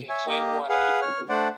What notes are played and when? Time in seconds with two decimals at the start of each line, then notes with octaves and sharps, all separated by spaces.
0.09 C#5 E5 G#5
0.27 A#3 G4 D#5
0.69 G#4 B4 F5 F#5
1.01 C#5 F6
1.29 A3 D4 C5 D5 F#5